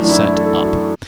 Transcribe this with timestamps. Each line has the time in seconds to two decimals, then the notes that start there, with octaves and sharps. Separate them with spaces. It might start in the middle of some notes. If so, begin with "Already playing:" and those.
Already playing: F#2 E3 A3 D4
0.09 E4
0.35 A4
0.61 F#4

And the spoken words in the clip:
set up.